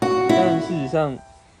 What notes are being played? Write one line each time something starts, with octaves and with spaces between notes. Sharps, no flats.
F#4
E4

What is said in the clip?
但事实上，